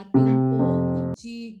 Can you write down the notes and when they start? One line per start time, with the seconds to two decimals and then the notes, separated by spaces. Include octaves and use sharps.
0.14 C3
0.59 F2